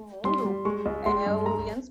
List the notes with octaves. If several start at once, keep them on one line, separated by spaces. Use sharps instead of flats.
G3 C6
G3
G#3 C#6
C#2
G#3 C6
G2
G#3 A#5